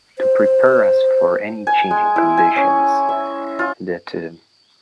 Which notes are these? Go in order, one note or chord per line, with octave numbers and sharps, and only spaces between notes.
C5
G#5
G#3
E4
G#5
C#4
E5
F4